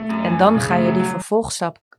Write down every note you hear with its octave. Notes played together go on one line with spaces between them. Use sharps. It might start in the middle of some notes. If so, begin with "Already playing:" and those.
Already playing: A3
F#2
E3 G#5
F#2
C#3
A3
F#3
F#3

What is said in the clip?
en dan ga je die vervolgstap